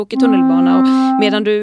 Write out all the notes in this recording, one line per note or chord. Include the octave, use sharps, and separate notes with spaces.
C4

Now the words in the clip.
åker tunnelbana och medan du